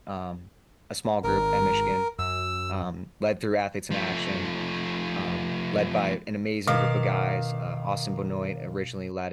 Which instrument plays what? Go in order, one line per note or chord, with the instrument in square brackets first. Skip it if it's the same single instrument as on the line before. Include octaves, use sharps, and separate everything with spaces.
[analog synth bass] G#1 [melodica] A#4
[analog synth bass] F#2 [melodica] E6
[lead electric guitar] F3 A3
[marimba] B2 [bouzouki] D#3 [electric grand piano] F5 D6 F6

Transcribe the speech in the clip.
um, a small group at Michigan, um, led through Athletes in Action, um, led by an amazing group of guys. Uh, Austin Benoit originally led